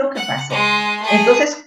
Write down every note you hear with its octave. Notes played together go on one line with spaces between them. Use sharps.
F#5
G#3 C6
A3 G#4